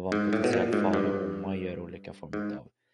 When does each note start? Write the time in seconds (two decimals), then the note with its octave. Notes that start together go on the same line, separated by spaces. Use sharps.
0.12 G#2
0.33 A2
0.44 B2
0.53 A#2
0.73 G#2
0.93 G2
2.33 G#2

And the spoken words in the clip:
vara en potentiell fara om man gör olika former av